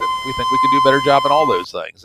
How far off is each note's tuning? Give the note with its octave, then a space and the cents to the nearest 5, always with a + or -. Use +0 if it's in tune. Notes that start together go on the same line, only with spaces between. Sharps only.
C6 -20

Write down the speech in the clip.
And we think we can do a better job in all those things.